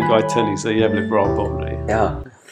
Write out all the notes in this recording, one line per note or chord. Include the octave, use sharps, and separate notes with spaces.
D#3 G3 G#5 B5 F#6
G2 A3 A6
D#2 B2 D#3 E4 G4 C#5
B1 D3